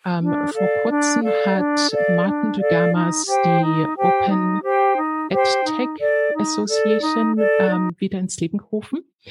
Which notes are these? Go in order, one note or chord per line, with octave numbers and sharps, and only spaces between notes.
D4
A4 D5 F5
D4
A4 D5 F5
D4
A4 D5 F5
D4
A4 D5 F5
D#4
G4 C5 G5
D#4
G4 C5 G5
D#4
G4 C5 G5
D#4
G4 C5 G5
D#4
A4 D5
D#4
A4 D5
D#4
A4 D5
D#4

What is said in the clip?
Ähm, vor kurzem hat Martin Dugamas die Open EdTech Association ähm, wieder ins Leben gerufen.